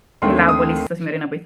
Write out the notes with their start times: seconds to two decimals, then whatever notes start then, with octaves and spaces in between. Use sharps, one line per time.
0.22 D#2 D3 A3 C4 D#4 C6
0.49 D#6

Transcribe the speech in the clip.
μιλάω πολύ στο σημερινό